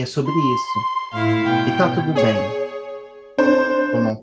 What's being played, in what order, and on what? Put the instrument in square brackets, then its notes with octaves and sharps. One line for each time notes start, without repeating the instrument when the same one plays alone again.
[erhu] C6
[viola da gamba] A2 E4 [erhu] F5
[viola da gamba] B2 [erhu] G5
[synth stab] G#4 C#5
[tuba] C4 [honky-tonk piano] D4 C5